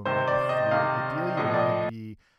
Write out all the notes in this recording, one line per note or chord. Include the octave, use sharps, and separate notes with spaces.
C3 D#3 C5
D5
D#5
C3 D#3 F5
A2 F3 D#5
D5
D#5